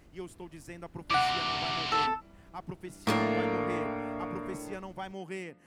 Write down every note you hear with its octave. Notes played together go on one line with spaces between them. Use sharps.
D2 C3 F#5 D6
A4
A2 A3 A#3 D4 A#4